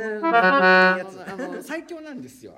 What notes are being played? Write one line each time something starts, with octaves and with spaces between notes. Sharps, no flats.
E4
A#3
F#3
C#4
F#3